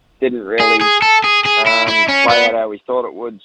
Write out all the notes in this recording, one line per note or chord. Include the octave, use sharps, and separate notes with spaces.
G#4
G#4
A4
G#4
G#4
E4
E4
C#4
B3